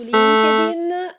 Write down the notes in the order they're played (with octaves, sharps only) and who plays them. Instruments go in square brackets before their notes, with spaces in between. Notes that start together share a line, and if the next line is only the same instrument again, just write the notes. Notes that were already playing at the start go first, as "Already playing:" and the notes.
[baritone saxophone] A3